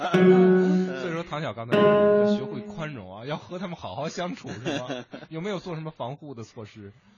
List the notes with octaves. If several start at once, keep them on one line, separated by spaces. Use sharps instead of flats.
F#3
G#3